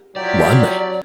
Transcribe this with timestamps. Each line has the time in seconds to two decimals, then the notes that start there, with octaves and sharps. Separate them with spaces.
0.16 F3 F#3 E4 G4 D5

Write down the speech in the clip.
完美，